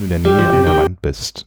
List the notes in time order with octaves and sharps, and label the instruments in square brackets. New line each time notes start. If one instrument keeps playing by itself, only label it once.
[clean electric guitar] G3 [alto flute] G4
[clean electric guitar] F3
C3
[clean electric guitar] D#3 [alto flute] G4